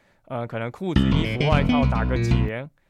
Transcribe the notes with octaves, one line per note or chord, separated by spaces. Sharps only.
C2
E1
A2
D3
F1
B3
C2
B1
A#2
B1